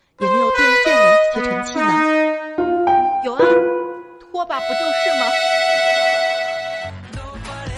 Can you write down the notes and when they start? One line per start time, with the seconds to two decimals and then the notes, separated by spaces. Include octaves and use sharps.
0.20 C5
0.54 B4
0.83 D#5
1.34 B3
1.75 D#4
2.58 F4
2.87 G5
3.39 F4 B4
4.58 E5 F#5